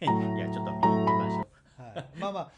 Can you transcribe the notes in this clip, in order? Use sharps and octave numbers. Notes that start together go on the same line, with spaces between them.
A2 F#3 A3 A#5
A2 F#3 A3 A#5
B5